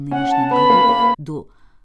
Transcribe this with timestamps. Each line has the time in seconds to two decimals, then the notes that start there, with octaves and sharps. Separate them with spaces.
0.11 C#4 F#5
0.30 A5
0.51 B3 B5
0.70 A#3
0.89 A#3